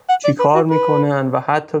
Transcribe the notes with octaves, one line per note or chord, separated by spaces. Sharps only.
F#5
D5
B4
F#4
B4